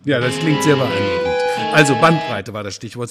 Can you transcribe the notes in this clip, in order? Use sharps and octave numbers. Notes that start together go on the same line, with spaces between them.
D#2 C4 G#4
G#2 G3 C4 B5
F3 B4
G5 G#5
D#3 A3 A4
A2 E5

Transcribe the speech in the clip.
Ja, das klingt sehr beeindruckend. Also Bandbreite war das Stichwort.